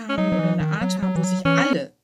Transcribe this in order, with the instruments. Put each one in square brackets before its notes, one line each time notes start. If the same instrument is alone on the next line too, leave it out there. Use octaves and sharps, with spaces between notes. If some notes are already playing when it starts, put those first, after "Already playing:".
[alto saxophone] C#4
[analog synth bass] F#3 [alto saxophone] D#4
[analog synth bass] F#3
E3
D#3
F#3
F#3
E3
F#3
[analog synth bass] E3 [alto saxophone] C#4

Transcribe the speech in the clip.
haben oder eine Art haben, wo sich alle,